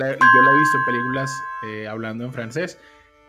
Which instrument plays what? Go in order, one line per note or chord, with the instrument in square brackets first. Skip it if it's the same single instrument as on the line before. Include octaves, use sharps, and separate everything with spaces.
[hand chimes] C6 G6 G#6